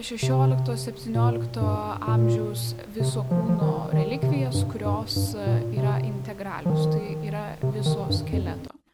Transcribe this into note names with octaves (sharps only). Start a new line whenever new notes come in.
C3
A#2
G2
A#2
C3
F3
F3
D#3
D#3
C3
G2
G2
G2
A#2
C3
F3
D#3
C3
D#3
G2
F2